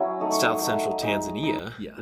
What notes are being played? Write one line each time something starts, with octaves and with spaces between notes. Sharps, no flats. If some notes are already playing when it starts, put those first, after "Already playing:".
Already playing: F#3 C#4 E4
A3 D#4 D#6
C#6
C6 D#6
A3 D#4
G#3 D#4
D#4